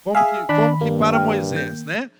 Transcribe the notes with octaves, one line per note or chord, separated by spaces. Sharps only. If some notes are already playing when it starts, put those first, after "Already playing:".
G#4 E5 F5 G#5
D#3 D4 B5
G2 A#3
G5 F6
G6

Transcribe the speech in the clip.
Como que, como que para Moisés, né?